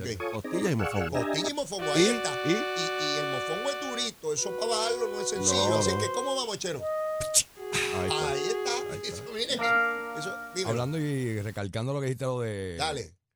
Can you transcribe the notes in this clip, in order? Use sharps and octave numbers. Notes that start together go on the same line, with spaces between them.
F4 A4 C#5 G#5 C#6 D#6
C4 D#4 G#4 D5 A#5
G#4 D5 F5 F#5 C#6 E6
D4 G4 D#5 E5 G#5 A#5
F#4 D5
F#4 B4
C5
D#5
F#4 G#4
A#3 D4 A#4 F5